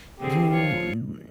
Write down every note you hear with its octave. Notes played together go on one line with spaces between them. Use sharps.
D3 C4 G4 G#4
F3 F4 C#5